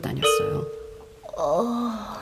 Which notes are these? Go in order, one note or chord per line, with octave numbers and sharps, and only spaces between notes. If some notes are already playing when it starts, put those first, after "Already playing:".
A4 A#4 D5 D#6 D#7 F#7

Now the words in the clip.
다녔어요.